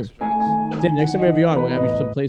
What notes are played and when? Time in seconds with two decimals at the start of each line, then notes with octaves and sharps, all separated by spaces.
0.21 A3 G#5
0.40 G#5
0.46 D#3
0.73 D#3
0.79 G#5
0.99 E3 F#5
1.18 D#5
1.25 E3
1.50 B3
1.56 B4
1.76 A2 D#5